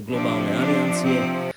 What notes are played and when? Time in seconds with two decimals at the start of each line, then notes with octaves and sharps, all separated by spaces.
0.10 C3 F3 C4 D4
0.57 D4
1.02 C4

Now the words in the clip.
globálne aliancie